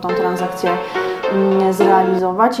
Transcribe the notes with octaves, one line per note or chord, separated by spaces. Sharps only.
C4 A4 C5
F#3
F#3 A4 C5
F#3 F#4 A#4
D#3 A4 C5
F#3
A#3 F4 A4